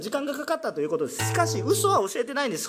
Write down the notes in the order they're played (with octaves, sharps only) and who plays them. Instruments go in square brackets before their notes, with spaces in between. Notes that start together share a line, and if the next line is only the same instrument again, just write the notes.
[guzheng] A2 A#5